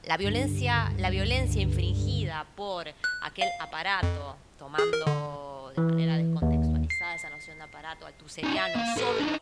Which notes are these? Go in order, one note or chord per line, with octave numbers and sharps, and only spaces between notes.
C#2 G2 D3
F#6
F5
F2
G#4
A#4
D3
E3
D#2
C7
C#4 D#4
E5
A#3 F5
A4 B4
D4 D#4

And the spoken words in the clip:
La violencia, la violencia infringida por aquel aparato, tomando de manera descontextualizada esa noción de aparato altuseriano sobre los